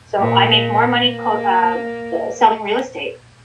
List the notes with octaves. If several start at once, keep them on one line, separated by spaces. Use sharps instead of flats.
A#2
A#3